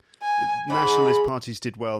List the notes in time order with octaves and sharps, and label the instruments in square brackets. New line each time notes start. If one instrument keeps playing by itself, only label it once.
[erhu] G#5
[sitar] G#2 [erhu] B5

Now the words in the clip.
nationalist parties did well.